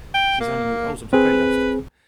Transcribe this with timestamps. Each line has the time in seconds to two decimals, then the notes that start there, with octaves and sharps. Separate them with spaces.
0.14 G5
0.40 A#3
1.13 C4 G#4 B4